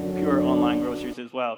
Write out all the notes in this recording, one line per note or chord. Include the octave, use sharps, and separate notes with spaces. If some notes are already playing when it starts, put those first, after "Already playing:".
Already playing: F#2 D3 F#3
D4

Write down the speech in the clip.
pure online grocers as well.